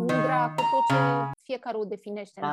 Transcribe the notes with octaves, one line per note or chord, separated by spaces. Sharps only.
D#3
A#5
C#3